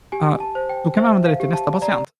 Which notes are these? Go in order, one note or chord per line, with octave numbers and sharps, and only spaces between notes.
G4 G#5
A5
C5
G5
C5 E5
F5
G4
A5
D5 A#5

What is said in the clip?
Uh, då kan vi använda det till nästa patient.